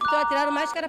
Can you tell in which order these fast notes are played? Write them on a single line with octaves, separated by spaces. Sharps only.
D6 F#6 A#5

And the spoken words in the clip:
que estou a tirar máscara